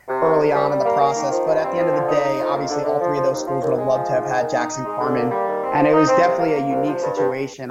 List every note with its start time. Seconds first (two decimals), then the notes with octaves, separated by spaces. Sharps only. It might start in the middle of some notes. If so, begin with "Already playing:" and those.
0.08 C3
0.23 C2
0.39 C2
0.55 G3
0.70 G3
0.85 A#3
1.01 A#3
1.16 D#3
1.31 F3
1.47 G2
1.63 C4
1.77 F3
1.92 D3
2.08 D#4
2.23 D#4
2.39 F2
2.55 A#3
2.69 D3
2.85 D3
3.00 F3
3.16 F3
3.32 D#2
3.46 F3
3.62 D#2
3.78 G#3
3.92 F3
4.08 G#2
4.24 G#3
4.39 D#3
4.54 D#4
4.70 D#4
4.85 G#3
5.01 D3
5.15 A#3
5.31 G3
5.46 D#2
5.63 C4
5.77 F3
5.93 D#4
6.08 C4
6.24 C2
6.39 A#3
6.55 A#3
6.69 C2
6.86 F3
7.00 G2
7.16 G2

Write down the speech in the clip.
early on in the process. But at the end of the day, obviously, all three of those schools would have loved to have had Jackson Carman. And it was definitely a unique situation.